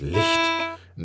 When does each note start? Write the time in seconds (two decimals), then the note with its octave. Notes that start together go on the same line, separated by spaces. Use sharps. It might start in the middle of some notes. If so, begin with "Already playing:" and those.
0.15 E4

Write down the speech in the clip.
Licht in